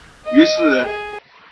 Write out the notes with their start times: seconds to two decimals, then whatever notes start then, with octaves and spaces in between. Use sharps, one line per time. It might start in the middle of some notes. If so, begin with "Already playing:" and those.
0.25 D#5
0.83 G#4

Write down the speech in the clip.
于是